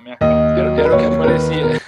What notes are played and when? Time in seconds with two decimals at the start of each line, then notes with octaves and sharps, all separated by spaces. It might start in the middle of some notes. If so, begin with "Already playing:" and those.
0.21 D#2 D#5
0.57 F#3
0.78 A#4
0.85 B4
0.92 D#2 C#5
1.24 A#4
1.27 D#3 B4
1.53 B4
1.63 B2 A#4